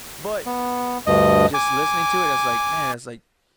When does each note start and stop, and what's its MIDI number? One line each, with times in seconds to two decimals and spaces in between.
0.46 0.98 59
1.07 1.46 38
1.07 1.46 43
1.07 1.46 75
1.54 2.91 80
1.54 2.91 86